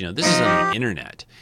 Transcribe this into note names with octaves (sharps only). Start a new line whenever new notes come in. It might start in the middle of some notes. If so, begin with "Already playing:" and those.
F3 D#4
G4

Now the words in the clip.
You know, this is on the internet,